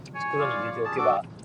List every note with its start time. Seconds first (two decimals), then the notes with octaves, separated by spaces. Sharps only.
0.15 C#5 G#5
0.39 F4 D5 F5
0.85 G#4 A5
0.98 D4 F#4 A4 D6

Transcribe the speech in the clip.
袋に入れておけば、